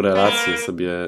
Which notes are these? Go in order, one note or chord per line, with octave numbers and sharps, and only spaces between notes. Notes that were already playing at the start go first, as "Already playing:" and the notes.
B3
A#3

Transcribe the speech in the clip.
relację sobie